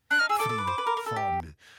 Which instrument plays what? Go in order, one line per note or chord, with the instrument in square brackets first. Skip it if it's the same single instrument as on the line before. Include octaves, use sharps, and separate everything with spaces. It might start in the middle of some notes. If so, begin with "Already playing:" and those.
[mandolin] D4 [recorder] F#6
[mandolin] D#4 [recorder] F6
[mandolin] G#4 [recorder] E6
[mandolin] A4 [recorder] D6
[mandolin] A4
B4
C5
B4
A#4
A#4
A4
G4